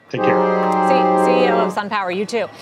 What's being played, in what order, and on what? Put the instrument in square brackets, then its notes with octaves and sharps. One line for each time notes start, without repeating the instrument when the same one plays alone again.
[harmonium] F#3 G3 D#4 G4 G#4 C5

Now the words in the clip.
Take care. C- CEO of SunPower, you too.